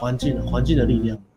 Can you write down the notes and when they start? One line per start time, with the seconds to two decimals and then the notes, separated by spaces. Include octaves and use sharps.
0.22 A#1 C4
0.52 A#1
0.81 A2